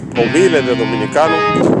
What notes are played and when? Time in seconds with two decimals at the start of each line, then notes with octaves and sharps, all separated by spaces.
0.16 C3
1.26 D#4 G#4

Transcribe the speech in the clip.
o miles de dominicanos